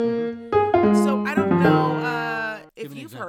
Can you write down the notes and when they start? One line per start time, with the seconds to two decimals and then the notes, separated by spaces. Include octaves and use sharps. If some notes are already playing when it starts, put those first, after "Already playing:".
Already playing: A#3
0.52 G#4
0.74 F4
0.83 G#3
1.37 G3
1.51 F3
1.64 D#3